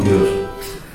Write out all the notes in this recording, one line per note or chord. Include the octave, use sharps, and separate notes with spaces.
G4 A#4 B4 E5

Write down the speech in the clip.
Deus?